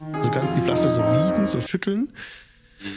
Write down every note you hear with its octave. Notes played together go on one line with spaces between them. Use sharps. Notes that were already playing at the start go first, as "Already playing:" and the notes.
Already playing: D#3
C3 G#4
F2 F4
F2 D#4
C4 D#4
D#2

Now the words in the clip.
Also du kannst die Flasche so wiegen, so schütteln.